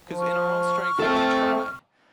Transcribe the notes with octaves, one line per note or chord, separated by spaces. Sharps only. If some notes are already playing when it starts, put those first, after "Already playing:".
F3
C#6 F6
C4 A4 E5